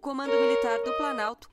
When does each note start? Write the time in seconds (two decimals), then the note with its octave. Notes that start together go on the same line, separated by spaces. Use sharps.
0.24 A#4 C#5
0.84 D#5